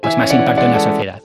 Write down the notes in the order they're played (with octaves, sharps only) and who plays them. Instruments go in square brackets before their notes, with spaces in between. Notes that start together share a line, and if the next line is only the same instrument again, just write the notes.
[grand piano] E3 E5 G#5
C#4
D5 F#5
E3
G#3 D5 F#5
G#3 A4